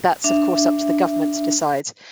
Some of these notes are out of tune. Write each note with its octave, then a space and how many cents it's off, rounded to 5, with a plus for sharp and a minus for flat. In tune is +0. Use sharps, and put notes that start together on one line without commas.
D4 +0 E5 +15